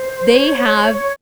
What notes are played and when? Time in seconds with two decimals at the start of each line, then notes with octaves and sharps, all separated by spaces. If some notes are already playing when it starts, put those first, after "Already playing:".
Already playing: C5
0.34 C#5
0.93 C#5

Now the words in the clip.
they have